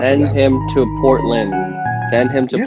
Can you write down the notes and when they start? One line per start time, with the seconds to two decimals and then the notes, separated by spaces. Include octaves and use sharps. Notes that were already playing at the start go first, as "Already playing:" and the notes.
Already playing: G#2 G#5
0.18 G#1
0.52 D#3 B5
0.61 A#5
0.71 B5
0.85 D#3
1.08 B5
1.18 C#4 A#5
1.35 G#5
1.52 F#3 F#5
1.85 A#2 G#5
2.02 G#5
2.19 A#2 F#5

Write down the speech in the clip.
Send him to Portland. Send him to Yeah.